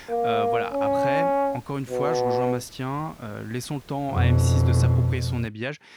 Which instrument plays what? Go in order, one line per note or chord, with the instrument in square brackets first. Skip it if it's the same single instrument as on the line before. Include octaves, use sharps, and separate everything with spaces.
[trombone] A#3
C#4
B2
[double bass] F2 B2